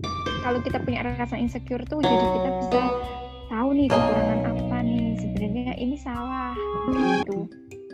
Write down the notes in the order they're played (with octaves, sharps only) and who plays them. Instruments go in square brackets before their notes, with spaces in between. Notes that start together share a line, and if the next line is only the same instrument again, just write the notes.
[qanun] D6
C5
F#3
B3
[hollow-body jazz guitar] B1 A#3 D#5 G#5
[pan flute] C#6 [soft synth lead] E6
[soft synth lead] G#4
[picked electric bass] C4 [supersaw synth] G5 G#5